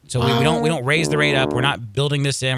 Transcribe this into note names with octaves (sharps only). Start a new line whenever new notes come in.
A#3
D2